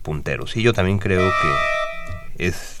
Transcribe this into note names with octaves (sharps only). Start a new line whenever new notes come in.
D#5 E5 D6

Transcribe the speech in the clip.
punteros. Y yo también creo que es